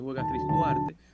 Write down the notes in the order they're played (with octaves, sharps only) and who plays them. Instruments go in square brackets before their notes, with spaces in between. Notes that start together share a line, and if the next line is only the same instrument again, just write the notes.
[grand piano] D#2 A5
D3 F#3
D#2 A5
D3 F#3